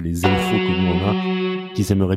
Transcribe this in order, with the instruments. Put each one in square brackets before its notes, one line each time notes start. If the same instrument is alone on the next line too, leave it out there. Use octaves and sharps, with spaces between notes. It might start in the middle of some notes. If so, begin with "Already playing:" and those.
[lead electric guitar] F#3 [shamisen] F#4 B4